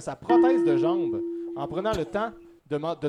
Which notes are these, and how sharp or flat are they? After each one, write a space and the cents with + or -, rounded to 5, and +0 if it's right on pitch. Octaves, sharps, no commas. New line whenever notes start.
F4 -45